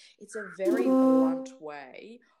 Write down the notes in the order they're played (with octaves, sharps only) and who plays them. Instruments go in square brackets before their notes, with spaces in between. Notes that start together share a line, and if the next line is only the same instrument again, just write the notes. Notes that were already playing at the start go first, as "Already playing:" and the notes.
[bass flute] F4
C4
F#4
C4